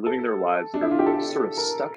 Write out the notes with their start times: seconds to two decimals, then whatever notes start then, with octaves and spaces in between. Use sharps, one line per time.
0.06 A4
0.74 D4
0.82 E4
0.91 F4
0.99 G4
1.07 A4
1.57 A#4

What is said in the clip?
living their lives that are sort of stuck